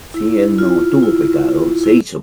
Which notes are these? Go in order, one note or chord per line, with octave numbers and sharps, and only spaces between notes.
E4
F4
E4
E4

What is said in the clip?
¿sí? Él no tuvo pecado, se hizo